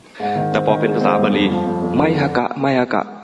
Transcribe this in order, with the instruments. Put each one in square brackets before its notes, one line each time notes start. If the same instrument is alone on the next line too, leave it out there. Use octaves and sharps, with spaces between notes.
[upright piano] G#2
D#3
C4
D#3
G#3
C4
G1
F2
F3
F2
F2
D3
D3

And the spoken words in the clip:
แต่พอเป็นภาษาบาลีไม่ฮะกะ ไม่ฮะกะ